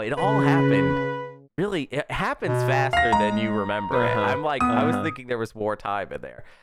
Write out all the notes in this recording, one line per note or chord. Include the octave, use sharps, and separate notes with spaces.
C#3 B4
B2
F5 A#6
G#3 A#5
B4
B3 D#6